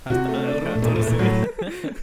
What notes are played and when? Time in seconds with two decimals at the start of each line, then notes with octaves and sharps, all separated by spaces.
0.10 C3 F#4
0.28 A3
0.47 D4
0.65 A3
0.75 A2
0.82 A#2 A3
0.96 A2
1.01 A3
1.07 A#2
1.19 A2 F#3